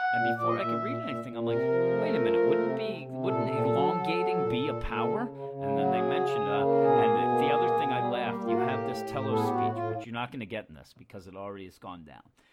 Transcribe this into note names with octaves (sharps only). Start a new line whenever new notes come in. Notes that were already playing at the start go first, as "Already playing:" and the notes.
Already playing: F#5
A#2
A#2 D5
D#5
A#2 E5
A#2
A#2
A#2
C3 A#4
F3
A3
F3
A3
C3
C3
C3
A#2 A4
A#2
F#3
F#3
F#3
A#2
A#2
A#2
C#3
C#3
C#3
F#3
C#3 G#4
C#3
C#3
A#3
B2 G#4
B2
A#3
B2
B2
G3
A#3
A#3
F4
F#4
A2 G4
A2
A2
B3 A4
G#4
G4
A2 F#4
A2 F4